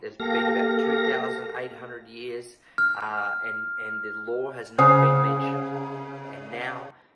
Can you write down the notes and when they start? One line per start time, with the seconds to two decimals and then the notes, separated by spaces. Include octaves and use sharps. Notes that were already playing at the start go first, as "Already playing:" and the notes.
0.20 A#3 G4 A4 F5 A#6
2.78 F6
4.78 C#3 C5 F#5 D#6